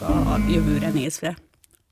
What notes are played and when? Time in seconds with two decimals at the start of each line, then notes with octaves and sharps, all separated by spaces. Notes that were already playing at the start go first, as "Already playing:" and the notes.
Already playing: G#2
0.09 G#1 D4
0.17 C4
0.26 G#1 A3
0.35 G#3
0.44 D3
0.61 D3